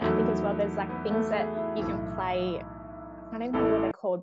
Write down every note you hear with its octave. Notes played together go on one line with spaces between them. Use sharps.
E2 D#3 F#3 A3
B3
A3
G#4
E4
B1 A2 E3
A1 A2 E3 A4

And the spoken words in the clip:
I think as well, there's like things that you can play I can't even think what they're called,